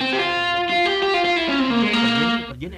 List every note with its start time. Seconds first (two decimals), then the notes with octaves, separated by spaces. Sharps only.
0.01 C4
0.13 G4
0.19 F4
0.70 F4
0.85 G4
1.03 G4
1.14 F4
1.25 F4
1.36 E4
1.48 C#4
1.59 C4
1.70 A#3
1.82 G#3
1.93 A#3